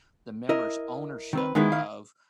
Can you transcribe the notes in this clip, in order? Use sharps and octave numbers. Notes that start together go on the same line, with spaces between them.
E4 A#4 D#5
D#3 C4 B4
D2 D#3 G#3 B3 E4
F5